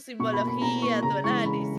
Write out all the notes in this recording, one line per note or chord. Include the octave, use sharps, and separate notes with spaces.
B2 C#6
B5
A#3
B5
B2 A#5
A#3 C#6
C#3 A#5
E3 G#3 C#6
C#3 B5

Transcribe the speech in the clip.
simbología, tu análisis,